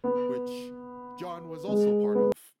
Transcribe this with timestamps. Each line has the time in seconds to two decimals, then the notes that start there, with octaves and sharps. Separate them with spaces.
0.04 B3
1.68 G#3
2.15 B3